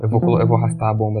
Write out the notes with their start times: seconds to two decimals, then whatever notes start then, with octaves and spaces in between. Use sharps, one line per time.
0.12 B2
0.22 F3
0.33 E3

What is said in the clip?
eu vou, eu vou arrastar a bomba